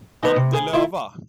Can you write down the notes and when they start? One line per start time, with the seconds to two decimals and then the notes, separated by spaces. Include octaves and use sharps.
0.23 B3 D#4
0.36 C3
0.53 G#4
0.73 E4 F4